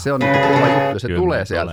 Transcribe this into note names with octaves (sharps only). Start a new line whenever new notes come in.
C#3 B4
G#4
A4
C#3 A4
G#4